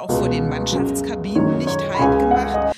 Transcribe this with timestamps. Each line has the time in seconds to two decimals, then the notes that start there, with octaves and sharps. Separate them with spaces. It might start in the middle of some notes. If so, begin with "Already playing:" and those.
Already playing: D#5
0.09 C#2 B2
0.72 F#2 C#3
1.35 F#2 D#3 C#5
1.67 C#5
1.94 B5
1.98 C#2 C#3 G#5
2.31 F#5
2.54 D#5